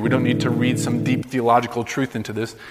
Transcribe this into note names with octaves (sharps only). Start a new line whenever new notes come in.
A2 D3 E3